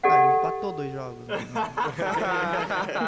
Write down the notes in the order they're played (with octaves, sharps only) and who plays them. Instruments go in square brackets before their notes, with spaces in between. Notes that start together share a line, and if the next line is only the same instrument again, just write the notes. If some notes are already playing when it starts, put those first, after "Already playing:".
[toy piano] G4 A4 D5 D#5 F#5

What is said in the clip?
Não, a gente empatou dois jogos. né?